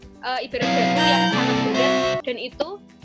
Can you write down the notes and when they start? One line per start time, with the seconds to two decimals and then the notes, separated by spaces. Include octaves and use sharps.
0.62 F#3 C4 E4 B4 C#5 F5
0.96 E4 A#5 G6
1.33 C3 G3 A#3 C4 A4 D5
1.75 C2 F#4 C5 E5